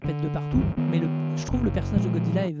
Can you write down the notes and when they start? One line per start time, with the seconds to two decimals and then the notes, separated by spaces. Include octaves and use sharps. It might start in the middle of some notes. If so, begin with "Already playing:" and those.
0.04 D3
0.53 F#1 D2 G2 E3
0.77 D#3 B3
1.51 F#1
1.96 A#2 F3 G#3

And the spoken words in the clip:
pète de partout. Mais je trouve le personnage de Godzilla est,